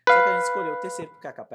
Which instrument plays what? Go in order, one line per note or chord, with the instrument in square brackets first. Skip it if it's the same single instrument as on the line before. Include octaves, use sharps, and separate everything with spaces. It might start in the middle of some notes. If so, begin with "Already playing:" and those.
[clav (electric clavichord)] B4 F5